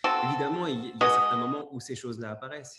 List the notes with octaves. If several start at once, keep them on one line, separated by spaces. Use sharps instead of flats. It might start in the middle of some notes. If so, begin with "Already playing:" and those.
C4 F#4 A4
G#3 F#4 B4 D#5